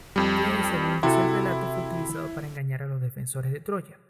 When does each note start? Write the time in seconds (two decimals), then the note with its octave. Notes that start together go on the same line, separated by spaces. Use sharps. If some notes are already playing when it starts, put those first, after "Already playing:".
0.16 F2 G3
1.03 C3 E4 F#4 A4